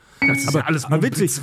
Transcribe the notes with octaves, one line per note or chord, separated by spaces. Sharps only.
C#4 C#7